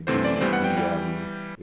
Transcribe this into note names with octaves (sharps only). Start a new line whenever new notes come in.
D2 C3 E3 A3 C4 C5
D5
G2 E3 G3 B3 C5
F#5
G5
E3 G3